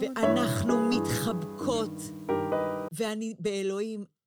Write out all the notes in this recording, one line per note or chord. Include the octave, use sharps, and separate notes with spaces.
G2 E3 C#5 E5
G#4 B4
G2 E3
G2 D#3
G2 D#3 G4 A#4
B4 D#5